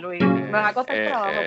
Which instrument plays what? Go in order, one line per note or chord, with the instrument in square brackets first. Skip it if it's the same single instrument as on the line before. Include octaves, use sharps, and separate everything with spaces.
[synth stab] A#2 C#3 F#3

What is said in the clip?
Luis. Eh, Me va a costar eh, trabajo, eh.